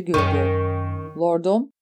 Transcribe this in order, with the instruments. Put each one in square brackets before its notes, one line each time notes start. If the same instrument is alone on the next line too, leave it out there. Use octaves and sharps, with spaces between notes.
[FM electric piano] F#2 C#6 [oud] D#3 C#4